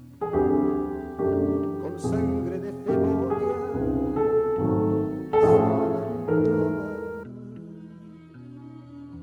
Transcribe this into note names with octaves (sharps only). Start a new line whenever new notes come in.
G#4
D2 D3 F#3 A3 C4 G4
F#2 D3 F#3 A3 D4 G4
F2 C3 F3 G#4
F#2 C#3 F#3 A#3 G4
G#4
C#2 C3 D#3
A4
G#1 G#2 D#3 F#3 A3
A4
A1 A2 F3 G#4
G#2 E3 A3 A#4